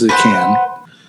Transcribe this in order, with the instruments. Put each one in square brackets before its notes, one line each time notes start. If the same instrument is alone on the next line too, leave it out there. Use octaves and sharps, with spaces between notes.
[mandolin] B4 C5 F#5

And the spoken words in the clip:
the can,